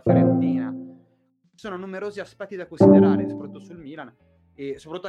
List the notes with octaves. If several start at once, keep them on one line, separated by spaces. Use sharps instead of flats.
A#2 F3 C4
A2 G3 D4